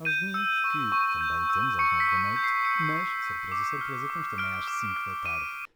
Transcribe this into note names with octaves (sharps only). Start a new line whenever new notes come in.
G6 D#7
E6
C#6
C#6
G6
E6
C#6 C#7
B6
C#6
G6
C7
E6 C#7
C#6
C#6
D6
F6
D6
F6 D7
D6
F6
D6 D#7